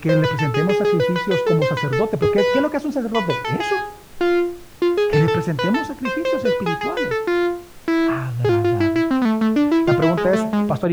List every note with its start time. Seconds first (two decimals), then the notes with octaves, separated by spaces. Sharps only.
0.09 C5
0.24 B4
0.39 A4
0.54 G#4
0.69 G#4
0.85 G#4
1.00 B4
1.16 B4
1.31 B4
1.46 A4
1.62 C5
1.77 B4
1.93 A4
2.22 G#4
2.38 B4
3.15 B4
3.30 B4
3.44 A4
3.60 G#4
4.21 F4
4.82 F4
4.97 G#4
5.13 A4
5.28 A4
5.59 B4
5.74 A4
6.05 C5
6.25 C5
6.45 B4
6.66 G#4
6.81 G#4
6.97 B4
7.11 A4
7.27 F4
7.88 E4
8.45 G#4
8.49 F4
8.64 F4
8.80 E4
8.96 E4
9.11 C4
9.22 B3
9.25 A3
9.41 A3
9.56 D4
9.72 E4
9.87 F4
10.02 E4
10.17 G#3
10.33 A3
10.53 G#3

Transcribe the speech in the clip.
que le presentemos sacrificios como sacerdote. Porque ¿qué es lo que hace un sacerdote? Eso. Que le presentemos sacrificios espirituales agradables. La pregunta es, pastor,